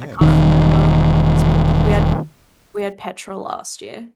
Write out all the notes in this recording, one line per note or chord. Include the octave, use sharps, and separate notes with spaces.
E1 D#3